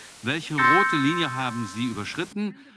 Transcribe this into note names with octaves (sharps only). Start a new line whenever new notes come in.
C6 E6 G6 A6 A#6 C#7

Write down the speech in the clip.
Welche rote Linie haben Sie überschritten?